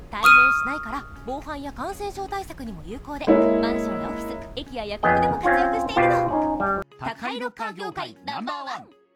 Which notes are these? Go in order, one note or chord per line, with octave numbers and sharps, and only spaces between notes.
C#6 D#6 F6 D#7
G#3 A#3 E4 C#5
F2 B3 C#4 G#4 D#5 G5
C4 C#4 F4
B2 F4 G4 C5
C#4 D#4
G3